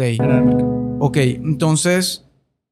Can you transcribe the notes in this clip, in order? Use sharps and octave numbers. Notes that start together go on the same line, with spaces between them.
D2 B2 G#3 B3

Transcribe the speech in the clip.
era de mercado. Ok, entonces,